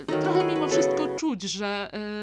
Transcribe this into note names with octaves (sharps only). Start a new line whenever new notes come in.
D#3 F#3 A3 D#4
E4
F#4
G#4
B4
C#3 F#3 B3 A4